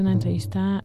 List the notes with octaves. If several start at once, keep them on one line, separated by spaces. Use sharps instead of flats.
A#2
A2
B2
G2